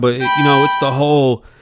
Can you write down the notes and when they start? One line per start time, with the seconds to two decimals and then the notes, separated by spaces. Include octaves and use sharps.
0.20 G5 B5